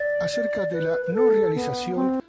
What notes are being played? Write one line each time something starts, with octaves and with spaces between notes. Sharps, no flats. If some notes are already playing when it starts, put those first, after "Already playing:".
Already playing: D5
D5
B4
B4
A4
B3
C4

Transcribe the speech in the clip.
acerca de la no realización